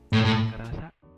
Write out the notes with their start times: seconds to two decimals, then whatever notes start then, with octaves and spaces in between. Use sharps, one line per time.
0.13 A2
0.25 A2